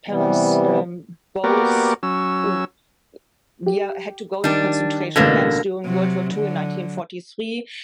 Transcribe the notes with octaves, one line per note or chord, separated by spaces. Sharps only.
C3 E3 G3 B3
A#3 B3 F#4 G4 A#4 D5
F#3 C#4 E6
G4
D#3 G3 D4
A1 B2 D3 A#3 B4 G#6
C3 F#3
D3 F#3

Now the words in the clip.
parents um, both. Yeah, had to go to concentration camps during World War II in 1943